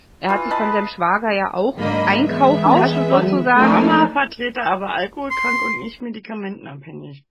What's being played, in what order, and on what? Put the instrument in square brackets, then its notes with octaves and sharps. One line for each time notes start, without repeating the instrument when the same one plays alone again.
[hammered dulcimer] E3 F4
B4 D#5 A5 B5
[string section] G#2 D3 F#3 A#3 D#5 B5
E3 G#3 B3 E5
F3 A3 A#3 C4 D4 D#4
[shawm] C6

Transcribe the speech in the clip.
er hat sich von seinem Schwager ja auch einkaufen lassen sozusagen. Pharmavertreter, aber alkoholkrank und nicht medikamentenabhängig.